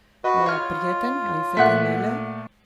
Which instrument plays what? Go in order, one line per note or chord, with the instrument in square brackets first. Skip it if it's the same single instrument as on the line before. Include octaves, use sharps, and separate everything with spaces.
[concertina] F#4 B4 [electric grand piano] D#5
[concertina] F4 [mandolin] C#5 F6
[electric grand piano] A#2 A3 [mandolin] E5 F#5 F#6